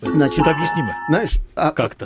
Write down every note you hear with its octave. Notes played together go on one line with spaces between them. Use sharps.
C4 F4 F#6
G#5 A#5 E6 A6